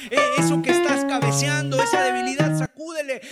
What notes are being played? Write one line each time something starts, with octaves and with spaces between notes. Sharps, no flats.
D5
E3
F4
C#4
C#3
A#4
F#4
D#3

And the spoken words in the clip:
eh, eso que estás cabeceando, esa debilidad, sacúdele,